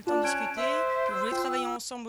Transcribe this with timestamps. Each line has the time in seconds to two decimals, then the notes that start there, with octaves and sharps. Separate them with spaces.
0.07 D4 F4 D5 A5
0.23 C#4 F#6 G#6 D7
0.56 C5 E5
1.10 E6
1.31 F4 G5